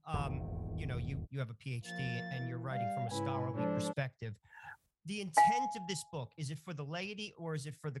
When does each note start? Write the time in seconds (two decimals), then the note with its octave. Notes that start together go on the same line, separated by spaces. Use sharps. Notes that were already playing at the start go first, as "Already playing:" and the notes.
0.13 D#1 G#1 E2 D#3
1.83 F3 A#3 A6
2.38 E3
2.71 G3 F5
3.10 G#2 C#3 E4 B4 G#5
3.53 F3 G#3 D4 A4 C5
5.37 F5 G#5